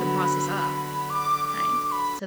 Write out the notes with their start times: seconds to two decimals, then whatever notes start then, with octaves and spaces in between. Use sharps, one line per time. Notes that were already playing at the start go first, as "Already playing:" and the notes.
Already playing: D3 F#3 B3 F#4 B5
1.10 D6
1.48 D6
1.87 D6
1.91 B5